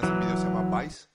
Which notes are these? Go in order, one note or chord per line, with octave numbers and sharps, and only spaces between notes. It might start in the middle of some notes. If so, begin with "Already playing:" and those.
E3 F#3